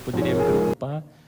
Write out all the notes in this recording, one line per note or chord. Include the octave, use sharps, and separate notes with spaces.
G#2 F3 G#3
C#5
A#4
G#4
G#2 F3 G#3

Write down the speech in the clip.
poderia me preocupar,